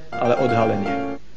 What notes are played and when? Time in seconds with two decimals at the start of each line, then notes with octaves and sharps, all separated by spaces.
0.12 A#2 F5
0.25 G5
0.37 A3 F5
0.41 C#4
0.49 F5
0.61 A#2 G5
0.85 A3 C#4 F5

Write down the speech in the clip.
ale odhalenie.